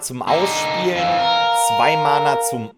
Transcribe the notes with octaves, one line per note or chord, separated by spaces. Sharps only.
D3 D#4 G#5
F2 E3 F5 G#5
A#4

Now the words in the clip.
zum Ausspielen, zwei Mana zum